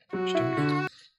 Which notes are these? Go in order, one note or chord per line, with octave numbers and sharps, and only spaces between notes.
F#3 F#4
E4
D3